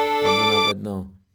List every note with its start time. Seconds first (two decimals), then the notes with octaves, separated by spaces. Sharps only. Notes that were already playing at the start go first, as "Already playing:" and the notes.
Already playing: D4 A4
0.26 D6